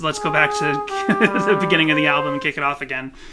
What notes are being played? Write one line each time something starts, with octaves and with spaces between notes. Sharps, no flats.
G#4
G4
G3
C5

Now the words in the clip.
Let's go back to the beginning of the album and kick it off again.